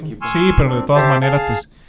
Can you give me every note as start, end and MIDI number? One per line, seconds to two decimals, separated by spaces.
0.22 0.59 80
0.22 0.59 84
0.22 0.59 85
0.22 0.59 88
0.22 0.59 89
0.66 0.84 60
0.66 0.84 62
0.95 1.18 67
0.95 1.18 72
0.95 1.18 76
0.95 1.18 81
1.22 1.59 68
1.22 1.59 77
1.22 1.59 81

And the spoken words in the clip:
equipo. Sí, pero de todas maneras, pues